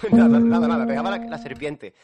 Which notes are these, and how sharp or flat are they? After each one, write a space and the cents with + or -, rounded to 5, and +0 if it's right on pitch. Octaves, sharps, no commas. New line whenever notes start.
A#3 -10